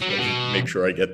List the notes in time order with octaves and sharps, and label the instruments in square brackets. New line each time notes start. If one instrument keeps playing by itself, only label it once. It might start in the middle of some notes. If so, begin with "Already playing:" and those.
[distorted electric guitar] F#3
G3
B2